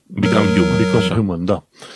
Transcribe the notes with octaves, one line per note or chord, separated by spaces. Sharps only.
F#3 A#4